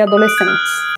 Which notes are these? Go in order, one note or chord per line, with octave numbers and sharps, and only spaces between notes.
D#6
F#6
D7
G#6
F6